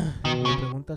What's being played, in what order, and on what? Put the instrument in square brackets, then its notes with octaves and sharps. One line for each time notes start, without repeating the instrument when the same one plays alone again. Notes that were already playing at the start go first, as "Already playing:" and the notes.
[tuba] B2 [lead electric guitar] D#3
[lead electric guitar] C#3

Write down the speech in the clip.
le pregunta